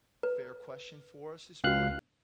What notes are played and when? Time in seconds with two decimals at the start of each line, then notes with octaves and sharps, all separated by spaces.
0.23 B4
1.64 C#2 C#4 F#4 F5 F#6